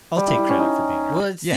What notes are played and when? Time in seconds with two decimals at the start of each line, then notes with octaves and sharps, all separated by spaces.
0.17 G3
0.28 E4
0.38 E4
0.49 C#4
0.59 D#4